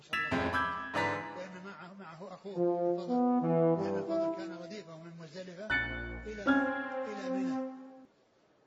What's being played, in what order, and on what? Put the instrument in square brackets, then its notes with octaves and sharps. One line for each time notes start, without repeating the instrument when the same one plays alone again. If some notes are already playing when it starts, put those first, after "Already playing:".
[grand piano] E6 G#6 A6 B6 E7 F7
A1 F2 F3 G#3
B5 D6 E6 G6 G#6
G#2 D3 E3 D5 A#5 B6
[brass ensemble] F3
B3
E3
G2
E4
[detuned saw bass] A#1 [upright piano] F#6 A6 C#7
[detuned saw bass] C4 [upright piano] C#4 F6 G#6